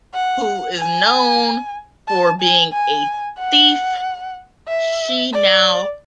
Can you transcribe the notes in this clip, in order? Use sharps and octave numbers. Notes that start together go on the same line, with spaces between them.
F#5
G#5
A5
G#5
G#5
F#5
E5
D5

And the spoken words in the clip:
who is known for being a thief. She now